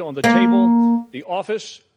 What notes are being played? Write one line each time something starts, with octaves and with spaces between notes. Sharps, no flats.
A#3